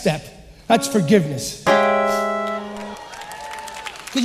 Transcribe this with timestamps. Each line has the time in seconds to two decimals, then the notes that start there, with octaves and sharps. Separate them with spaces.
0.70 C#4
1.67 G#3 G4 C#5 E5 F5 G5 G#5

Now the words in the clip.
step, that's forgiveness. Because